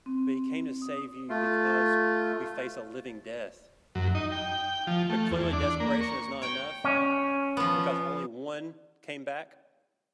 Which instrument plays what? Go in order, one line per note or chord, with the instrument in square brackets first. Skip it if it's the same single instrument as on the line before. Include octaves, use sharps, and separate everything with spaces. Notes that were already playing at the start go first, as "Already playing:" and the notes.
[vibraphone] C4
D#6
[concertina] A3 F4
[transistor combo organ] F#2
D#4
G5
F3
A3
E2
D4
A#3
C#6
[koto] C#5 G5
[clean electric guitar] C#4
[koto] F3 B3